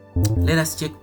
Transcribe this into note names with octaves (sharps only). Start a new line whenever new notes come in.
F2
G#2
A2
F2